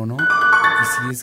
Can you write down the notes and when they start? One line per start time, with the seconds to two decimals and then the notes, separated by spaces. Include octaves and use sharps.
0.19 F#6
0.30 D6
0.41 F#6
0.53 C#6
0.64 A6